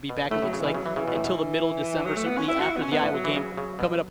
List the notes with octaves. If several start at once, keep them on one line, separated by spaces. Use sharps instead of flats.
B2
A2 A3
A2
F#3
C#3
B2 E3
C#3 F#3
E3
C#3 E3
B2
A2
B2
F#3
A3
B3
C#4
E4
F#4
E4
B3
C#4
F#2 B3
A2
F#3
E3
C#3
C#3
B2